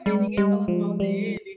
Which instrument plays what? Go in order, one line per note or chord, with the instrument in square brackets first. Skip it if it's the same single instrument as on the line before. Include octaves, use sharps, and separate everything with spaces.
[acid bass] G3 [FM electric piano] G#3
[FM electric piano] G3 [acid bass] G#3
[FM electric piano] F3
G3